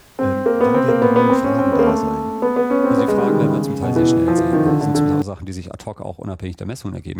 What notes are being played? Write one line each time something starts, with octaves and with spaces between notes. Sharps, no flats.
C4
A#3
B3
C4
A#3
B3
B3
C4
C#4
C4
B3
A#3
A3
B3
B3
C#4
C4
B3
G#3
G3
D#3
C#3
B2
E3
F3
E3
D#3
D3
D3
D3